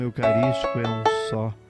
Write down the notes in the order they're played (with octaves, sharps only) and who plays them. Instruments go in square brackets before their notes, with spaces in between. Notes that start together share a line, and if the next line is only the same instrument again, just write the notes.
[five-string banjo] C#4 [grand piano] E5
[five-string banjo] C#4
C#5
A4
A4